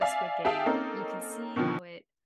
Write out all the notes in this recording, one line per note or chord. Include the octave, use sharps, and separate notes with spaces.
D5 E5 F5 G#5
G4 G#4 E5 F5 G5 A5
A#3 C4 C#4 D#4 A4
B2 D3 D#3 F3